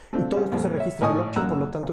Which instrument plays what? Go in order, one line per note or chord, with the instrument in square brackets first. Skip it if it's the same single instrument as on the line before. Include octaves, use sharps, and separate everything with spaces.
[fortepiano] A3 C4 D4 F4
C2 G3 C#4
C2 F2 A#2
C#5 E5
G#1 A2 D#5 G#5 C#6 D#6
F#2 A#3 A#5 E6 F#6